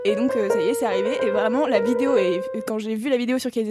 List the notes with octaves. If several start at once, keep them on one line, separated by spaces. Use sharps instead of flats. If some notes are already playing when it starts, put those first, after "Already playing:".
Already playing: B4
C#5
C5
A#4
B4
C5
C5
B4
B4
A#4
B4
B4
B4
C5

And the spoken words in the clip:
Et donc euh, ça y est, c'est arrivé. Et vraiment la vidéo et quand j'ai vu la vidéo sur